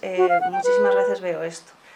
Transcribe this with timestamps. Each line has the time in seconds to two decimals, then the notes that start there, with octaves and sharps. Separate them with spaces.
0.17 F#4
0.29 F5
0.41 F#5
0.52 G5
0.64 B4